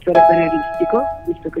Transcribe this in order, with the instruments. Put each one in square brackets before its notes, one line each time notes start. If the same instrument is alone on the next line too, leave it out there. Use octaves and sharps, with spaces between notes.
[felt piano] E5 G#5